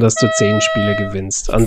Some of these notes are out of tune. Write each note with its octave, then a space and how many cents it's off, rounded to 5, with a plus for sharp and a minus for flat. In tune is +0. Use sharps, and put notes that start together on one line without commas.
E5 -40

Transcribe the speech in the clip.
dass du zehn Spiele gewinnst.